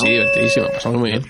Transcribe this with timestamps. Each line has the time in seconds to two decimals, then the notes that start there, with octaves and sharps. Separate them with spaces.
0.01 C#5 E7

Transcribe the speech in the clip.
sí, divertidísimo. Pasamos muy bien.